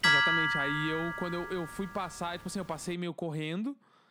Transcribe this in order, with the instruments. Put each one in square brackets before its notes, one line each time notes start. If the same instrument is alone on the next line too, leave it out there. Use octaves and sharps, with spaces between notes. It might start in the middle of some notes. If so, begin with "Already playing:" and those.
[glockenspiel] A#5 D6 F6 G#6 B6 F#7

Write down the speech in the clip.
Exatamente. Aí eu, quando eu, eu fui passar, tipo assim, eu passei meio correndo